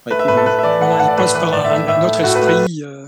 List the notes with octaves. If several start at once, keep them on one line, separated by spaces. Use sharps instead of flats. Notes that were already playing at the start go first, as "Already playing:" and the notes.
A3 B4
E5
A2 B4
A4
A2 B4
E5
E3 D5
A3 F#5
A5
A2 F#5
D5
A2 B4
E3 B4
A2 D5
E5
A3
E5
A2 E5
A3
A2 F#4
B4
A3
B4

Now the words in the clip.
prêter main forte. Voilà, ils passent par un, autre esprit